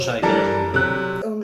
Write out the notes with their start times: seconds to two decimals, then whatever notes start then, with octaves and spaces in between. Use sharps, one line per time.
0.22 E3 G3 D4 A4 A#4
0.74 C3 F#3 F#6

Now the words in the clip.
sabe quién es Lileo. un